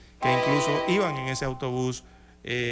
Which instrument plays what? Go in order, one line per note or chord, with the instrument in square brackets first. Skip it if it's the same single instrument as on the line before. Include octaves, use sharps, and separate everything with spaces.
[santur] C4 [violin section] E4 G4 B4 D#5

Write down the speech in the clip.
que incluso iban en ese autobús